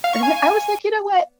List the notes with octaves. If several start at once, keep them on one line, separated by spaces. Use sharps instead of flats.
F5
C#6
G#5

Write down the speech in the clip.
And I was like, you know what?